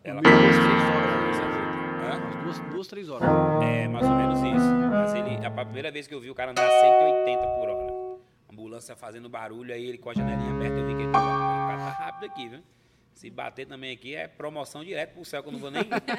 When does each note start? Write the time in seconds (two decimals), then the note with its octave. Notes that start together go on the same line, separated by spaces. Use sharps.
0.25 F2 D#3 A#3 B6
3.20 F2 D#3
3.55 A#1
3.98 C#2 C4
4.51 E3 B3
4.92 G#3
5.22 A2
6.56 F#4 D#5
10.16 C2 C#3 G#3
11.14 G5 C#6 D6